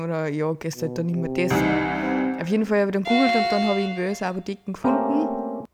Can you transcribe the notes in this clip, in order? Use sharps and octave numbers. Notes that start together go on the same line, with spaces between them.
B2
C3
C2 E3 D#4
C3 C4
F#4 F5
A3 A#3 C4 C#4 G4 A#4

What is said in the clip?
oder ja, gehst halt dann nicht mehr testen. Auf jeden Fall habe ich dann googelt und dann habe ich in Wös Apotheken gefunden,